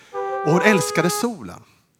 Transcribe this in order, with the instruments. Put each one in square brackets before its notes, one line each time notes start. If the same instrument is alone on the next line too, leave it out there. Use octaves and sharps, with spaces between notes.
[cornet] G4 [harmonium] B4
[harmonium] C5
B4
[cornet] G#4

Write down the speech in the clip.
Och hon älskade solen.